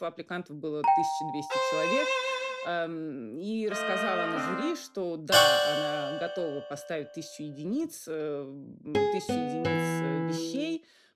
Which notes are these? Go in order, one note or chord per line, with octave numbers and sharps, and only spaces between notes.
G5 A#5
C5
F3 A3 D#5
C4 D4
C5 D5 F#5 G5 C#6
G#4
B3
E3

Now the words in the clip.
Аппликантов было 1200 человек. Э, и рассказала на жюри, что да, она готова поставить тысячу единиц, э, тысячу единиц э, вещей.